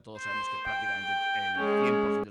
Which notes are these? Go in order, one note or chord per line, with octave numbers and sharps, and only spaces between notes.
C5
G5
G#3 C#4